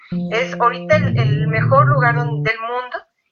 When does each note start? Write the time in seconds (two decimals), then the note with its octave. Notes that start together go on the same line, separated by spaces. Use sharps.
0.12 F3
0.93 A2
1.04 A#2
1.16 C3
1.27 D3
1.39 D#3
1.57 A#2
1.75 C3
1.94 D3